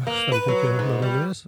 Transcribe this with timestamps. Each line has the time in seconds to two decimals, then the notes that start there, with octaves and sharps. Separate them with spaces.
0.07 A#3
0.32 B4
0.48 F#3
0.79 G#2
1.02 G3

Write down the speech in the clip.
stemte jo ikke nødvendigvis.